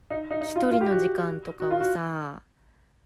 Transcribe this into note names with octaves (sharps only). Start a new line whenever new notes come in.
D#4
D#4
D#4
F4
F4
G4
F#4
F#4
F4
F#4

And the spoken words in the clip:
一人の時間とかをさ、